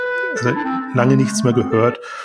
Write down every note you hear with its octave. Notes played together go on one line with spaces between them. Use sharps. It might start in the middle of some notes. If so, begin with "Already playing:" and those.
Already playing: B4
A4
E4
D4
C4
G#3
A3
A3
B3
C4
A4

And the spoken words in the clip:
also lange nichts mehr gehört.